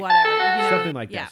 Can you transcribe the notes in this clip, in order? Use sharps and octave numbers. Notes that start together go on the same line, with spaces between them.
A5
A4
F#4
A4